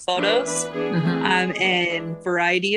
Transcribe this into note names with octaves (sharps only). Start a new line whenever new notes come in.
F3 A3 D4 B4
E3 B3 D4 B4
E3 B3 D4 G#4
D3 A3 C4
G#3 D4
G#3 B3 D4
E3 G#3 D4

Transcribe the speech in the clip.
photos Mhm. um, and variety